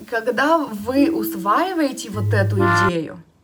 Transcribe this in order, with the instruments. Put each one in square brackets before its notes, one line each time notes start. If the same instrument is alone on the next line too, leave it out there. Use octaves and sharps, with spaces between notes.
[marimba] E4
G#2
[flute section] D4 F4